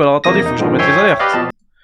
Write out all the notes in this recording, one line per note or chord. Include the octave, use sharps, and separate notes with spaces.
E2 C3 A#3 D#6 A#6
D#4
F2 G#2 D3 D#3 F3
C5 C#5 E5 G5 G#5 C6
G4 B4 D5 D#5 F5
B2 F3 A5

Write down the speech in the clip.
Alors attendez, il faut que je remette les alertes.